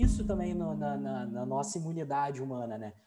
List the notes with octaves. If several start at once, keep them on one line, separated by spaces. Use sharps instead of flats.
G#3 A#3